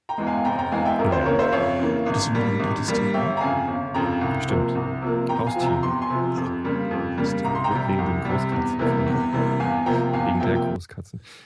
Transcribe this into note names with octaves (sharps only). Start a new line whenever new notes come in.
G5 A#5
E2 E3 G#3
F5 G#5
G#5
F1 G5 A#5
G5 A#5
E2 E3 G#3 F5 G#5
E5 G5
F2 A#4
C5
C#3 E3 A#3 A#4 C#5
C5 E5
F2 C#5 F5
C#3 E3 A#3
G#1
G2 G3 A#3
G#1
G2 G3 A#3
G1 E5 G5
A#5
F2 C#3 F5 G#5
G1
F2 C#3 G5 A#5
C2
C3 F3 A#3
C2
C3 F3 A#3
E2 G5 A#5
F5 G#5
C3 F3
G5 A#5
E2 C6
G#5 C6
C3 F3
F2
C#3 G3 A#3
F2
C#3 G3 A#3
C2 A#5
C6
G5 A#5
C3 G3
C2
C3 G3
E2
C3 E3 G3 A#3
E2
C3 E3 G3 A#3
E2 F5 G#5
C3 F3 A#3 G5 A#5
E2 F5 G#5
C3 F3 A#3 E5 G5
G5